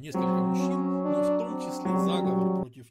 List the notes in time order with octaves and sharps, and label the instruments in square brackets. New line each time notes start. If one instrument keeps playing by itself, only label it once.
[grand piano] F#3 [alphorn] C4
[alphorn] C#4
D4
C4
[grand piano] F#3
[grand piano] G3 [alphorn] C#4
[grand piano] F#3